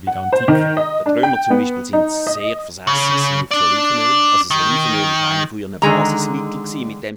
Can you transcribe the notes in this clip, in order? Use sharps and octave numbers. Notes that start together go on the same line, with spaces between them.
F#5
C5
D#3
D#5
D4
G5
B3
D#4
D#5
C#3
D4 D5
D#3
D3 D#3 G#3 A#5